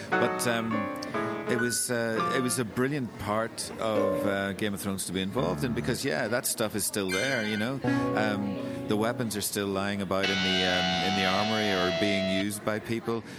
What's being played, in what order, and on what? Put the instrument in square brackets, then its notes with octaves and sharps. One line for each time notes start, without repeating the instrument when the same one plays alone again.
[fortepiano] F#3 D#4 F#4 A4 D#5 F#5
C4 D4 C#5
A2 G#3
G#3 A3
F#6
F3 F4 D6
[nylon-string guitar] D4 C#5 [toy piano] A#4 B4 C6
[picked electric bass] D2
[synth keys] F#6 G6 C7 D7
B2 C#4
[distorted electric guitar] E5 F#5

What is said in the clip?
but. Um, it was uh, it was a brilliant part of uh, Game of Thrones to be involved in because yeah, that stuff is still there. You know, um, the weapons are still lying about in the um, in the armory or being used by people.